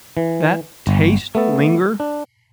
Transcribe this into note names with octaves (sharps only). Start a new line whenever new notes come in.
E3
G1
A3 B3 A4
D4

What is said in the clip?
that taste linger